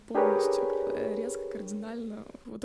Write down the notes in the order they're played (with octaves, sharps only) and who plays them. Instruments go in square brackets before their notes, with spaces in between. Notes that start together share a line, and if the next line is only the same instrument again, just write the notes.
[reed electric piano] D4 G4 G#4 A#4 B4 C#5